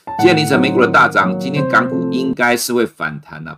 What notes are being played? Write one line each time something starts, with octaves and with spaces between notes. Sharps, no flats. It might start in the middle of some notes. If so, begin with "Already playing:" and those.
A5
A2 F#5
F#3 C4 D#4
D#3
F#3 A#3
C3 C5
F3 A3 C4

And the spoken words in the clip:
今天凌晨美股的大涨，今天港股应该是会反弹的。